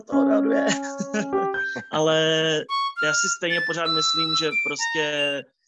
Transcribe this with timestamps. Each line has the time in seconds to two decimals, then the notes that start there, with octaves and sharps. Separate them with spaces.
0.12 C#4
1.33 G4
1.54 G6
2.69 C#6
2.96 F6
3.50 A6
3.85 E6
4.52 D7
4.79 A#5
5.16 F7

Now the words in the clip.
to odhaduje. Ale já si stejně pořád myslím, že prostě